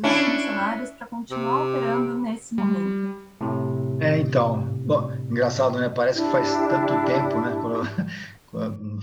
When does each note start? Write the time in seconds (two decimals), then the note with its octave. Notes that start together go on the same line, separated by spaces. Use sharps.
0.04 C#4 D4 E4
1.31 C3
2.58 G3
3.41 A2 C3
6.14 D4 E4 G4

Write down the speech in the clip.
e os funcionários para continuar operando nesse momento? É, então, bom, engraçado, né? Parece que faz tanto tempo, né? Quando, quando,